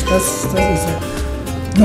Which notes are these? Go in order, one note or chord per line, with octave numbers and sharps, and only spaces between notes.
B4 C6 D#7
B4 D5 G#5 C7 D7 E7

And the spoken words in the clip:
Das, das ist so.